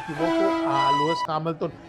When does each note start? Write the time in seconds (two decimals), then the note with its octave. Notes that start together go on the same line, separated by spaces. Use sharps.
0.20 E4
0.76 B5